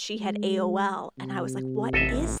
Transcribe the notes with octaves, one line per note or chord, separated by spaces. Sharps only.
G#3
C3
A1 A4 D#5 E5